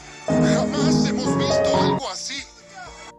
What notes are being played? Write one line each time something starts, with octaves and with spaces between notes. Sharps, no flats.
E2 D#3 G#3 D#5
E2 D#3 G#3
F#2 C#3 F#3 C#5
D#5
C#3 F#3 A#5